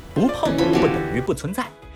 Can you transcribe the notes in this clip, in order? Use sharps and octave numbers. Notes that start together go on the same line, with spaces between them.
F4 C5
D5
E3 C#4
D3 E3 F3 E4 B5
F#4 G4 D5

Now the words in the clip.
不碰不等于不存在。